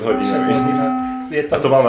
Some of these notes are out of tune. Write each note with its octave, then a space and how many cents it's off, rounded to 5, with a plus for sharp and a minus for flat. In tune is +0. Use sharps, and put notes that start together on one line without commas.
C4 -30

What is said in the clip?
hodinový. 6 hodín. Je to, A to mám